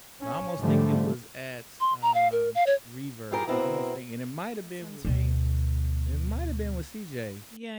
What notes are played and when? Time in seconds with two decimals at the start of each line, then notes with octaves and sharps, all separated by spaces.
0.23 C#4
0.59 G#2 D3 F3 G3 A3
1.80 C6
2.02 A#5
2.14 F5
2.32 A#4
2.55 F5
2.67 C#5
3.31 E4 F4 G4 G#4 A#4
3.48 B2 B3 C4 E4 A#4 A#5
5.05 D2 B2